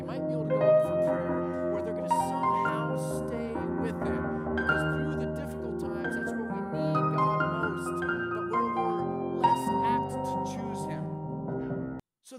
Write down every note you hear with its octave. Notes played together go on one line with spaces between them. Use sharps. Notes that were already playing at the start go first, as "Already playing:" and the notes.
Already playing: F2 D#3
D#3
F1
C5
C3 D#5
F2
F2
F2
F3
F2
F2
A#5
F1 G5
F1 C6
D#3 F6
C4
D#2
A#3
F2
F2
D#2
D#2
D#2
G6
D#3 F6
D#2
D#2
A#3
F3
F2
A#3 G6
A#3
G3
D#3
C3 D#6
C3 C6
F2 F6
F2 F6
F3 D#6
G6
A#2 F6
F3 D#6
A#3 C6
F3 G5
F1
F3
C3 A#5
G1
G1
C4
G3
G3
D#3
G3
F1
C2
C2